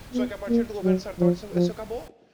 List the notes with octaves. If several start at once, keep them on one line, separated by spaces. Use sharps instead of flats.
B3
A#3
F#3
F3
F3